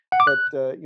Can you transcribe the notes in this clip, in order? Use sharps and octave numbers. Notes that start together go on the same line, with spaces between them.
F#5
D6
F#6